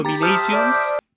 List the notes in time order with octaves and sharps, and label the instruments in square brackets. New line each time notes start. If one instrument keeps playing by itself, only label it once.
[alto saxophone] G4 [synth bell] A#5 A6
[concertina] C5 E5 [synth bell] A5 D#6 F6
[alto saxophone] D5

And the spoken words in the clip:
Dominations